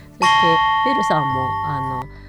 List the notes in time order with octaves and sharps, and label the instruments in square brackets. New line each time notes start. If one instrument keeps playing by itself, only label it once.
[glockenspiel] A5 C#6 A#6 C7 G7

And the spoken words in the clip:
そしてベルさんもあの